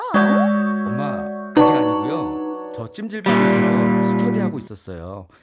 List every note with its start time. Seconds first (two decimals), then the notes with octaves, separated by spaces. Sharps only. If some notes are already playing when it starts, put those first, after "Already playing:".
0.14 G#3 F#4 C#5 D5 E5 G6
1.57 F#3 D4 D#4 B4 C#5
3.26 A#2 G3